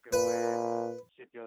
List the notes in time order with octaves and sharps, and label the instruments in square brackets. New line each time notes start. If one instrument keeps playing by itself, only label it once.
[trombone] A#2 [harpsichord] B4